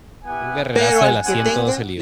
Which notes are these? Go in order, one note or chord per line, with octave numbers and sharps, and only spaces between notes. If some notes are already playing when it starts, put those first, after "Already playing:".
B3 E4 G4 F#5 G#5
F#5 G#5
G3 C4 E4 G4 F#5 G#5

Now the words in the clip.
un guerrerazo pero de las que 112 tenga libras.